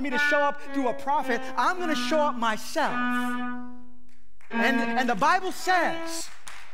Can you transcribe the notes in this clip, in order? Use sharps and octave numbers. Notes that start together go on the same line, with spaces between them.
D4
C#4
C4
B3
B3
A#3
E4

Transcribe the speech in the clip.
me to show up through a prophet. I'm going to show up myself. And, and the Bible says,